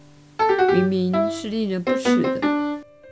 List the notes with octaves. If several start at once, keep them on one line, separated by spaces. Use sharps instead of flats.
A4
G4
F#4
G4
E4
C4
B3
C4
D4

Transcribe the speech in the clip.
明明是令人不齿的，